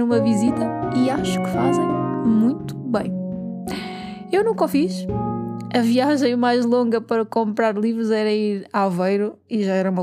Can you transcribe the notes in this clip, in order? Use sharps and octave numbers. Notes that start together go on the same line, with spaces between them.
A#2 C#4 C#5
A#3 D#4 D#5
C3 F#4 F#5
F#3 F#4 F#5
C3 F4 F5
C3 D#4 D#5
G#3
C#3
F#3
A#3
G#3 F#4 F#5
G#3
F#3
F#3
A#2 G#3 G#4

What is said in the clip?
uma visita e acho que fazem muito bem. Eu nunca o fiz, a viagem mais longa para comprar livros era ir a Aveiro e já era uma